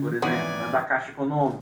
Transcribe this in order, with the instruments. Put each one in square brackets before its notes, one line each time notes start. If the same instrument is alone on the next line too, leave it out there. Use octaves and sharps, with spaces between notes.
[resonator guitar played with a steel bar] F2 G#2 E3 [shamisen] B3 C#4 F#4 [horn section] D5 G#5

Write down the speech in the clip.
por exemplo, né, da Caixa Econômica.